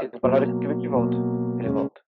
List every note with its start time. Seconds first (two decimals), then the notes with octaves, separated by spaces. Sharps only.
0.23 B2 F#3 A#3
0.94 B2 F#3 A#3
1.64 C#3 G#3 C#4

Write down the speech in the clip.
Tem temporada que vem de volta. Ele volta.